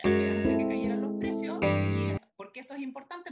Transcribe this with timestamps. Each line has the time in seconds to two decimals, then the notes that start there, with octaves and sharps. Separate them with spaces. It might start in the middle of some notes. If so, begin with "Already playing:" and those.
0.04 F#2 F#3 G#3
0.45 C4 E4 A4
0.84 G#3
1.23 C4 E4 A4
1.62 G2 E3 G3
2.02 G#3